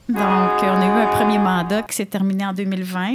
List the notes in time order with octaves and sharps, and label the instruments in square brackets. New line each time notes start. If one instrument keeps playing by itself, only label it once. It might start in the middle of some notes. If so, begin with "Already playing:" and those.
[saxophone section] C#3 G#3 D#4 F#4 G#4